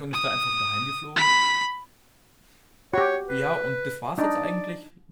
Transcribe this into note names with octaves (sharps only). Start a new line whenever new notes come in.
D#6
B5 B6
F#4 G4 C#5
B4
D4 D#4 D5